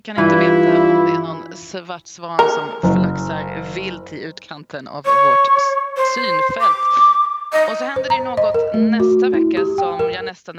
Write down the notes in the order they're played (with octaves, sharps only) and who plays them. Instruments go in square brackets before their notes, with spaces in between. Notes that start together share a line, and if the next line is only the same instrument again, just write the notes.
[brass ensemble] G2 F4 [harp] E3 [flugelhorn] E4
[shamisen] A#4
[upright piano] F#1
[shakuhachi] C#5
C5
D6
D#5
[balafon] C5
A#5
D#5
A#4
A3
F#4
E4
G4
G5
A#4